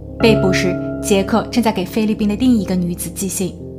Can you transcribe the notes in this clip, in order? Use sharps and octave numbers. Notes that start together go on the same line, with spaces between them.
C#2 C#4 G#4 E5 F6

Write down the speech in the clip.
被捕时，杰克正在给菲律宾的另一个女子寄信，